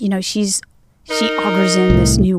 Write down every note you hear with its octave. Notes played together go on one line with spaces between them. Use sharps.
D#4 A#4
C2 A2